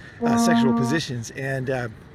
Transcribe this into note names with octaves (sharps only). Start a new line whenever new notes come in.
A#3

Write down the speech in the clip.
uh, sexual positions and uh,